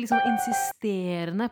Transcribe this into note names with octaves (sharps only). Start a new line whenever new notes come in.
G5
F#5
F#5
G5